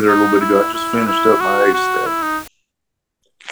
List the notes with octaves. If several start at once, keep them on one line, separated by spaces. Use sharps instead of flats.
D#4
E4
E4
E4
F#4
F#4
E4
D#4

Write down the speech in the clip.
there a little bit ago, I just finished up my eighth step.